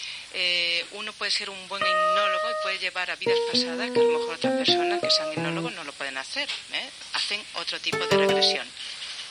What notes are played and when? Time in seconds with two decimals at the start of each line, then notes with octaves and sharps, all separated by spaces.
1.81 D#5
3.26 A#4
3.53 B3
3.96 A#4
4.44 C4
4.68 F4
5.03 D#5
5.37 E3
7.92 A4
8.11 G3
8.29 F#5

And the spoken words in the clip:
eh, uno puede ser un buen hipnólogo y puede llevar a vidas pasadas que a lo mejor otras personas que sean hipnólogos no lo pueden hacer. ¿eh? Hacen otro tipo de regresión.